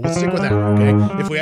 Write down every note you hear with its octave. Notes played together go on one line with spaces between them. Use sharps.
E3
F3
F#3
G3
G#2 G#3
G3